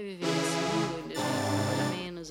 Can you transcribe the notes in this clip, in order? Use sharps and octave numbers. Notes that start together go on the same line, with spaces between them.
C#3 E3 E4 G#4
G#2 C3 D4 A6